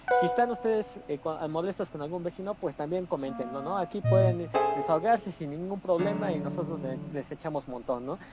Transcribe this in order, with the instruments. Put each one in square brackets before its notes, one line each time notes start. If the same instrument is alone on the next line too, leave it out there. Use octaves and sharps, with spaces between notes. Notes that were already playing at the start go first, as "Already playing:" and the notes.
[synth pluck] B4 F#5
[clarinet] A#3
[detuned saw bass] A#2 [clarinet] D#5
[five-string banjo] G#4 A4 C5 E5 G#5
[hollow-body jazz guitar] D3 E3 F#3 D4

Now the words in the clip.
Si están ustedes eh, molestos con algún vecino, pues también coméntenlo, ¿no? Aquí pueden desahogarse sin ningún problema y nosotros les, echamos montón, ¿no?